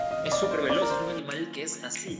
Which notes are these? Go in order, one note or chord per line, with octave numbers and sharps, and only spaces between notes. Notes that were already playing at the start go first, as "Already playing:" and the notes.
Already playing: D#5 F5
D#5
D#5
D5
D5
C5
D5
A#4
C5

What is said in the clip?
Es súper veloz, es un animal que es así.